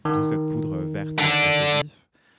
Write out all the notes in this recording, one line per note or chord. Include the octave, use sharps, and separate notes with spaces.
D#3
D3 D4